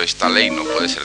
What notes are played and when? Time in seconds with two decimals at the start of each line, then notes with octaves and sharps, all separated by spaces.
0.23 B3 E4 C5 D6
0.38 C#5 D#5
0.50 D#4 C#6
0.65 A#4 C5 D5 B5 E6
0.80 C4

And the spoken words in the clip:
esta ley no puede ser